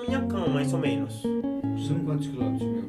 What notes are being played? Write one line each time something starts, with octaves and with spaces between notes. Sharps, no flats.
F#2 A#3
C#3 C4
A2 C#4
A#3
C#4
A2 C#4
A2 C4
A#3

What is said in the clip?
Minhacão, mais ou menos. São quantos quilômetros, meu